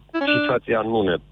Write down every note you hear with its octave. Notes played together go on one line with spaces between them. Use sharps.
E4
C#4
D4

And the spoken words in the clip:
situația nu ne